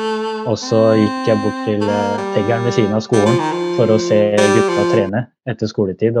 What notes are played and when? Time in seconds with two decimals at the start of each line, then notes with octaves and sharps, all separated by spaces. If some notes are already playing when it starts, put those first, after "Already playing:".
Already playing: A3
0.62 C4
1.81 A3
1.88 A#3
2.18 G3
3.13 G3
3.26 F3
3.39 D#3
3.52 F3
4.38 G3
4.69 F3